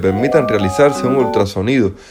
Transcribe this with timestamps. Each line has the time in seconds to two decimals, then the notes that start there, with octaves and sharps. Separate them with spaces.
0.04 F#4 A#4 F5 F#5
0.17 B4 C5 D#5 E5 F#5
0.32 G#3 D#5 D6
0.59 C#5 F#5 G#5 D#6
0.95 G3 C4 D4 F#4 C#5 D#6
1.20 A#3 F#4 A4 D5 G5 A5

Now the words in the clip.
permitan realizarse un ultrasonido,